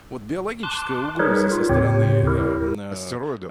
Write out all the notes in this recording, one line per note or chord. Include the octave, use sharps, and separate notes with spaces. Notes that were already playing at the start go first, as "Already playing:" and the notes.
A5 C6 D6 F#6
G3 D#4 G#4 A#4 B4 C#5
F4
D#2 A2 C#3 C4 G4 C#5
E4 G4 A#4